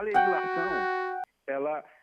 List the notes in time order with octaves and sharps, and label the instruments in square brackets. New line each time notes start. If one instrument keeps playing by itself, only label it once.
[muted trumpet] F#4 [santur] F#5 G5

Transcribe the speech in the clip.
legislação, ela